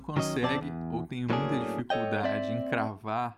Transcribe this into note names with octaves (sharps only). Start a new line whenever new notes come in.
D#3 F#3 C#4 D#5
F2 B2 C4 D5 A5
E2
A2 F#3 A#3 C#4 D4 G#4
A4 C#5 D#5 G5
C4 D5 E5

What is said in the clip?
consegue ou tem muita dificuldade em cravar